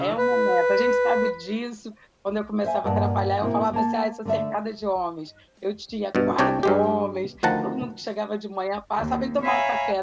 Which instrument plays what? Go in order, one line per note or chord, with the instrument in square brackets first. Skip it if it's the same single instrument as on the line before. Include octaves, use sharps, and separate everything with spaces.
[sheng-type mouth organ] B4
[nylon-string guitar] C5 E5 G#5
G2 A#2 F#5 G5 A5
G#2 B2 A#3 C4 E4
A#3 C#5 A5
D3 A3 E5
[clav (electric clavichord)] G2 B2
C2 C3 D4 C#5 D5 G5
G2 G#3 G4
D2 D#3 F3 F#5 A5 A#5
[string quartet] D#2
C#5 E5 F5 G#5 A#5 B5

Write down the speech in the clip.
É o momento. A gente sabe disso. Quando eu começava a trabalhar, eu falava assim: ah, eu sou cercada de homens. Eu tinha quatro homens, todo mundo que chegava de manhã, passa, sabem tomar um café,